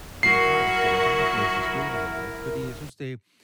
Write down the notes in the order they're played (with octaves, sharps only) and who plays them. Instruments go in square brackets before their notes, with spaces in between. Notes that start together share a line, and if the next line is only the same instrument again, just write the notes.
[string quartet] F#3 F#4 [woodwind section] E4 A#4 [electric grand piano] C7